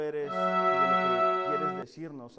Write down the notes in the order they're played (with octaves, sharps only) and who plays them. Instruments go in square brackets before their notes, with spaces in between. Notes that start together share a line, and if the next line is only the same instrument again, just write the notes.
[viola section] F#3 E5